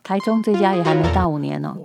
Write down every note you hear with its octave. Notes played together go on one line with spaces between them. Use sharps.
C6
F4
G#4
F4 F#4 A#4 B4 C#5
E2 A#2 A4 A#4 F6 A6